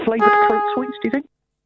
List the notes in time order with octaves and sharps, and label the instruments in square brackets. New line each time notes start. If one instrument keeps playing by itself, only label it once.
[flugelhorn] G#4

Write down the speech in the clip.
flavoured throat sweets? Do you think?